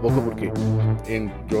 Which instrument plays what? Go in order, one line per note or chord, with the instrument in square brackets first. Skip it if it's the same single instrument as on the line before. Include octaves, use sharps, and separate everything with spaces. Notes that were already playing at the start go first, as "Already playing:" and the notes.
[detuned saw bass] C3
A#2
A2
A2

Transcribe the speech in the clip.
poco, porque yo